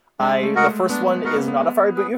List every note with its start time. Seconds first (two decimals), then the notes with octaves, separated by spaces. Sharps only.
0.20 G#3 D4
0.43 A3
0.55 F#4 A#4 D#5 F#5
0.89 B3 D4
1.25 B3 F#4 A#4 D#5 F#5
1.36 A#3
1.48 B3
1.60 G#3
1.95 G#4 B4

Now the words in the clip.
I the first one is Not If I Reboot You